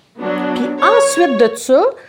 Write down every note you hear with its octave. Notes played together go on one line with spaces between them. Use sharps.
F#3 B3 D4
C#5
C#5